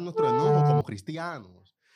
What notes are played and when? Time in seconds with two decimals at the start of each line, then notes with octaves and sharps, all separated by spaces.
0.16 A4
0.42 D3